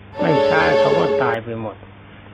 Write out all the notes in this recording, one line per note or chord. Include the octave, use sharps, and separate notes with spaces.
D4 A4 C#5
G#3
G#4
G#3
G#3
G#3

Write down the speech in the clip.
ไม่ช้าเขาก็ตายไปหมด